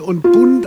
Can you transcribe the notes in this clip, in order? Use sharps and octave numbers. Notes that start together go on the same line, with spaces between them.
F4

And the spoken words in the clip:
und bunt,